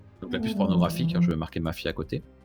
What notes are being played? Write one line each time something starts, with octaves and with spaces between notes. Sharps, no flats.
B3
A3
G3
F3
E3
F3
E3
F3